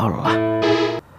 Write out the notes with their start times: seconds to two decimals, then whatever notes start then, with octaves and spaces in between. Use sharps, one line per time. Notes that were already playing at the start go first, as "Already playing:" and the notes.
0.24 A2 E4
0.62 A#2 E4 G#4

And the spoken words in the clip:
olla.